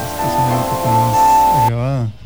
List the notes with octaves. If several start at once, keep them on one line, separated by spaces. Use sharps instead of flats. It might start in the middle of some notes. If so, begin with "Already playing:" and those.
Already playing: A3 D4 F4 G5
G3 B3 E4 A5
F3 A3 C4 E4 C6
F3 A3 D4
G3 C4 F4 A5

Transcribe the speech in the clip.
la situación era un poco más agravada.